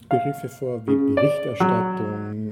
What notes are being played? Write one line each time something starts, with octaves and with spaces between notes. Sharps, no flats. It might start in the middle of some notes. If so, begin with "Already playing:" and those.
F5
C#3
D5
F#3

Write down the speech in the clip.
Begriffe vor wie Berichterstattung,